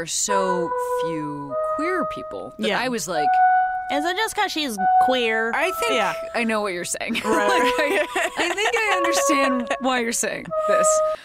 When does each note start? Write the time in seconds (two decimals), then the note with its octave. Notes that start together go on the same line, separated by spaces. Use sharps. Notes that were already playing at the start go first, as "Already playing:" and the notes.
0.29 B4
0.70 B4
1.51 D#5
3.16 F#5
4.78 F#5
5.61 E5
7.25 B4
8.88 C#5
10.52 D#5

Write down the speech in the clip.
are so few queer people that Yeah. I was like, Is it just because she's queer? I think Yeah. I know what you're saying. Right. Like, I, I think I understand why you're saying this.